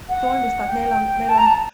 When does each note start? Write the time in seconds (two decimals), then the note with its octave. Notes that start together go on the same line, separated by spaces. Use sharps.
0.09 F#5
0.69 G5
1.29 A5
1.38 A#5
1.46 A5